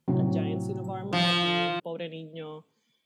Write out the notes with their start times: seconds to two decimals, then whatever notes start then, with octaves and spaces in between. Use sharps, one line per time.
0.08 A2 C3 F#3
1.13 F3